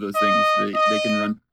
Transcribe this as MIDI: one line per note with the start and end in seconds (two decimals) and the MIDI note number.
0.15 0.63 75
0.75 1.26 75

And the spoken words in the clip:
those things. They they can run.